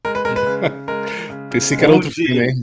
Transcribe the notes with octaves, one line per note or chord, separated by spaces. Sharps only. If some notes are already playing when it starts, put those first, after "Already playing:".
G#3 A#4
B4
G#3 A#4
B4
C#3
C#3
G#3 A#4
G#3
C#3
C#3
G#3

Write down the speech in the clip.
pensei que era outro filme, hein?